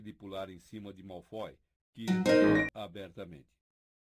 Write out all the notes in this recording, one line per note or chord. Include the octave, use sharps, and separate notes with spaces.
F#3
D#4 A#4 C5 D#5
A1 G#3
A#6 D7